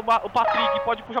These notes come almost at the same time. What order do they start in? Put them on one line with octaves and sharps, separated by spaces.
D#5 G#5 D#6 A#5 C#5